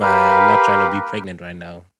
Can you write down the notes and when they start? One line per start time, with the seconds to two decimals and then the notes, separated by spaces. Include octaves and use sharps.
0.02 G4 A#4 B4 F5